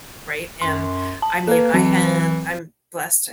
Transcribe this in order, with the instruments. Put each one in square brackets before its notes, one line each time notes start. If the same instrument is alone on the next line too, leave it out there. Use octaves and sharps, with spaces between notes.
[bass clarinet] F#2 [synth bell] C6
[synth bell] A5
[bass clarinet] A#3 [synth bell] A4 B4
[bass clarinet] E3 [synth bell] F#3 C4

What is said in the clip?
right? And I mean, I have, I'm blessed.